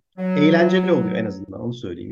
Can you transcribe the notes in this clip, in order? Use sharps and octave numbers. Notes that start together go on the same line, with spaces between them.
F#3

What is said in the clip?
eğlenceli oluyor en azından onu söyleyeyim.